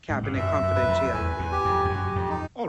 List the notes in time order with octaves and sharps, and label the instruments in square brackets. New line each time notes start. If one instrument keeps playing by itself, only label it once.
[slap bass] G#2
G2
[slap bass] F#2 [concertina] E5
[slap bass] F#2
[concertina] B4
[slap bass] E2
F2
[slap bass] E2 [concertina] G#5
[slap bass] E2
[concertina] G4
[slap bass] F2
F2
[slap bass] F#2 [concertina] G4
[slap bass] F2
[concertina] D#4